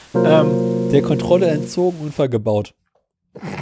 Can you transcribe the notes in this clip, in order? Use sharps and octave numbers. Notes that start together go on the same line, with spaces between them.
C3 F#3 A#3 F4 A#4 C5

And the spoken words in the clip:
Ähm, Der Kontrolle entzogen, Unfall gebaut.